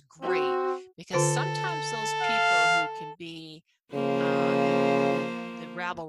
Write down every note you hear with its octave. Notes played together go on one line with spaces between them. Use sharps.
C4 F#4
D3 F4 A4 C5
F5
C#3 F3 A#3 C5